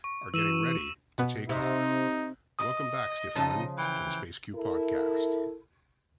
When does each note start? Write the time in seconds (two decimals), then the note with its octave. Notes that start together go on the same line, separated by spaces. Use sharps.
0.04 C#6
0.34 E3 E6 D#7 E7
1.18 B2 B3
1.49 C3 D#4
2.59 D#5 D#6
3.35 C#3 F3 D#4 A5
3.78 E3 G5
4.55 E4 A4 A#4